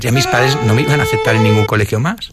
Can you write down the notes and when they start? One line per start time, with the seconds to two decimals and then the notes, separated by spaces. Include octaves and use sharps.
0.15 F4
0.25 F#4
0.35 G#4
0.46 A4
1.25 B4
1.35 A4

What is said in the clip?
Ya mis padres no me iban a aceptar en ningún colegio más.